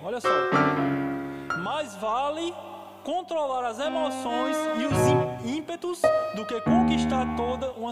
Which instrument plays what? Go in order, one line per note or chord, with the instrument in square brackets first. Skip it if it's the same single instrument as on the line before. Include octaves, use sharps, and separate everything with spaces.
[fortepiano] F#4 C5 D6 E6
F#2 D3 C4 D5 E5 F6
C#2 C#3
F6
[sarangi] C4
D#4
[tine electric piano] D2 G#2 D#3 [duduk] B2 [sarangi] F#3
[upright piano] D#5
D#2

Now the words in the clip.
Olha só. Mais vale controlar as emoções e os ímpetos do que conquistar toda uma